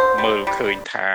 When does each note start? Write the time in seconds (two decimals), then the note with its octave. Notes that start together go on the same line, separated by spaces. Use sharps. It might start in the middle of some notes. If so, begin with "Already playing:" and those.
Already playing: D3 C5
0.18 G3
0.47 G3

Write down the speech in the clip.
មើលឃើញថា